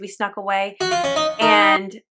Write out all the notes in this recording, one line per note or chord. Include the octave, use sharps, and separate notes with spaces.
F#4
F4
C#4
D#4
D#4 A#4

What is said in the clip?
We snuck away. And